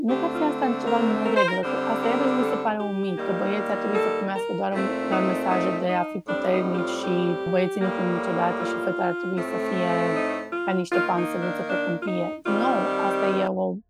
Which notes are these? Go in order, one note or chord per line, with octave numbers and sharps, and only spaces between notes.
D3 A3 C4 G4
F4
A4
A#4
A#4
C5
A#4
D3 G3 C4 C5
A#4
A4
G4
D#3 G3 A#3
A4
A#4
A#2 A3 C4
D#4
D#4
D#4
A2 G3 C4 D4
D#4
G4
F4
G4
A2 G3 A#3
F4
A2 A3 C4
D#4
F4
D#3 A#3 F4
D#4
D4
D4
F4
D#4
D#3 G3 C4 F4
G4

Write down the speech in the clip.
Nu că ar fi asta ceva în neregulă, că asta iarăși mi se pare un mit, că băieții ar trebui să primească doar, doar mesaje de a fi puternici și băieții nu plâng niciodată și fetele ar trebui să fie ca niște panseluțe pe câmpie. Din nou, asta e o